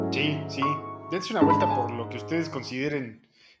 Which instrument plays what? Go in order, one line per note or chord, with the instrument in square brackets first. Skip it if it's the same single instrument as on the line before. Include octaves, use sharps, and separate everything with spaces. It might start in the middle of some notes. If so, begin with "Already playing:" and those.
Already playing: [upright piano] G#2 F#3 A3 C#4 E4
C#6
G#2 G#3 D4 A5
B5
A5
G#5